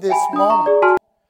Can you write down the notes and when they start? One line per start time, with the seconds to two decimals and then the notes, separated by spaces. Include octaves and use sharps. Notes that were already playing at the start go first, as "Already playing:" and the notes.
0.09 E5 G5 G#5 B5
0.33 D4 D#6
0.50 A#5 C#6
0.66 G#4 D5
0.82 F#4 G#5 A5 C6 F6